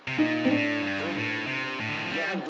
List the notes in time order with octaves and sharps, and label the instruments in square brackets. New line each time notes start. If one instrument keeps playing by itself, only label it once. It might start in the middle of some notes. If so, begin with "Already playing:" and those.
[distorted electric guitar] C3
[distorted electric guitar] A#2 [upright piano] D#4
[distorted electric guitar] A#2 [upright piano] C4
[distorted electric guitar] A2 [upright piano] D4
[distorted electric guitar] G2
A2
C3
A2
D3
D#3
F3
G3